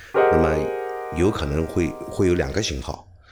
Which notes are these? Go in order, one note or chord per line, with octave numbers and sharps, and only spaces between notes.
G4 G#4 A#4 C5 D#5 F#5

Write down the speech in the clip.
那么有可能会会有两个型号，